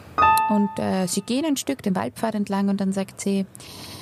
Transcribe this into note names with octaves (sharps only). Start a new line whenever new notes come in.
A5 D#6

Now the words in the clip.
und äh, sie gehen ein Stück den Waldpfad entlang und dann sagt sie,